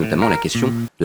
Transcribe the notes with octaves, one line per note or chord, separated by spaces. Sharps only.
A2
A#4
A#2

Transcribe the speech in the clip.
notamment la question de